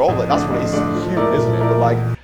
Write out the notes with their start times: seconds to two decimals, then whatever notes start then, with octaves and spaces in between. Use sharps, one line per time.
0.08 F2 A2
0.30 D3 A3 D4
0.51 F2
0.73 D3 A3 D4
0.94 F3
1.16 A3 E4 A#4 D5
1.38 A#2 F3
1.60 A3 E4 A#4 D5
1.82 E2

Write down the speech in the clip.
All that. That's what it is to be human, isn't it? But like.